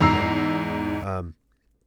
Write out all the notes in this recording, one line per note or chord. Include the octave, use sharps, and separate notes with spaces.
E2 G#2 A#5 E6 C7